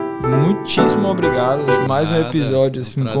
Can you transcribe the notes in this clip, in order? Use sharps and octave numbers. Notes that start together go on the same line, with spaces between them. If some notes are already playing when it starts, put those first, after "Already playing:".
Already playing: E4 G4
A4
E4 G4
A2 E3 B3 D4 F#4 A4
G4 B4
G4 B4